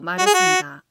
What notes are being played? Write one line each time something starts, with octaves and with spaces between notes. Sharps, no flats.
F#4
G#4
F#4